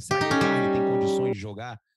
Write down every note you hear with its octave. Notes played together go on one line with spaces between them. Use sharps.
G4
D#4
C#4
G3